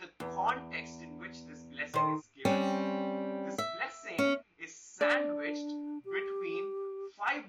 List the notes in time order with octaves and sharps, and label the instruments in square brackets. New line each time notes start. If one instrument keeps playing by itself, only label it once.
[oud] E2
D#3 C5
[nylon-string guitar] G3 C4 C#4
E5
C#4
[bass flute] D4 [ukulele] D5
[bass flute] G4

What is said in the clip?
the context in which this blessing is given. This blessing is sandwiched between five